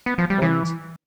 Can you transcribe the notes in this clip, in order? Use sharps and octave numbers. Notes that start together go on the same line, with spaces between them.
B3
F3
G3
E3